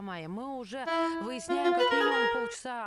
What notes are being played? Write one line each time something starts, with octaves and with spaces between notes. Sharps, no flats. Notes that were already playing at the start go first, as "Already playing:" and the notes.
E4
F4
F4
B4
A#4
G#4
A#4